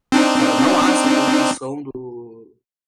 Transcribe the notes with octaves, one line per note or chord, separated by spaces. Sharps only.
C4 D4 D#4